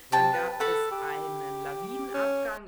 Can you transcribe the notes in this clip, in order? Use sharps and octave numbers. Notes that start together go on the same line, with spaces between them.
C3 G5 A5
B4
A4 F#5 B5
G4
C#4